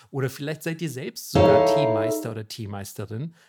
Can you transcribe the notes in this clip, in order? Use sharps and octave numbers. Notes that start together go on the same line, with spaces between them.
D#4 E4 A4 A#4 C#5 F5